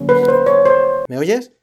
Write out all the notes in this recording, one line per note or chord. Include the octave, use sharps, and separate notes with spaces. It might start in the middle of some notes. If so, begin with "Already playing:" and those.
Already playing: D3 F#3 A#3 C#4
B4
B4
C5
C#5
C5